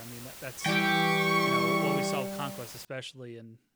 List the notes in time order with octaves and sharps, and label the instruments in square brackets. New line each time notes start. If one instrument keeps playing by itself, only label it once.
[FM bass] E3 [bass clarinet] G3 [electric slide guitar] G4 G5 [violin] C#6